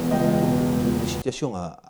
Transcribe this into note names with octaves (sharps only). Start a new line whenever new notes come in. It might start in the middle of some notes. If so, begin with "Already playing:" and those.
Already playing: E1 E2
C#2 D#5 G5
B2
C#2